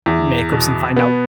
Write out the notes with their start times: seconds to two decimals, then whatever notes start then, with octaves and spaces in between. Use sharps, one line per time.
0.06 E2
0.52 B2
0.96 B3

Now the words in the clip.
makeups and find out